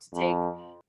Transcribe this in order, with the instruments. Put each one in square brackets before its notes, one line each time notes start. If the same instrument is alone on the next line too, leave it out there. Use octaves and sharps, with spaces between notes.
[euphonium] F2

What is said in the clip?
to take